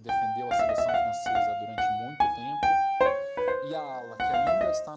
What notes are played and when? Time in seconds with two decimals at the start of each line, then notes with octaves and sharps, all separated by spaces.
0.09 G5
0.51 F5
0.59 E5
0.69 D#5
0.78 E5
0.89 F#5
0.94 F5
1.26 F#5
1.35 F5
1.78 F#5
2.20 G#5
2.63 G5
3.01 C5
3.06 C#5
3.37 B4
3.48 C5
4.20 F#5
4.34 F5
4.47 E5
4.61 D#5